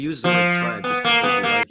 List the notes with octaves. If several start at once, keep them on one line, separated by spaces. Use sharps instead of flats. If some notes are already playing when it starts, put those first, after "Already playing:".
F3
B3
A#3
B3
A#3